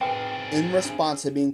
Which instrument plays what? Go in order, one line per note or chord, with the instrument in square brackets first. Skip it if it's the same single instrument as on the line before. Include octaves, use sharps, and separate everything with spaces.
[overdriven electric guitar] C4 G#4 [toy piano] B4 G5
[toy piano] D4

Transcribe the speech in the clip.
In response to being